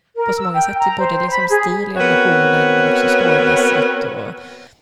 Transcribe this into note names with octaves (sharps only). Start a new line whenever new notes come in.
A#4
E6
G5
A#5
C5
B5
G#4
B3 C4 F#4 A#4 C#5